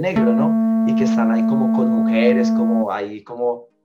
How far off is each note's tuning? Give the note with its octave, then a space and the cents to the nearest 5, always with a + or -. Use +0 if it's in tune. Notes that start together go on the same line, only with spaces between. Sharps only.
A3 +30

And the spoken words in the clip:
negro, ¿no? Y que están ahí como con mujeres, como ahí como